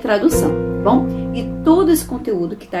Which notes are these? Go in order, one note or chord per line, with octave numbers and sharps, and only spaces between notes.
A1 F3 C4 F4 A#4 B4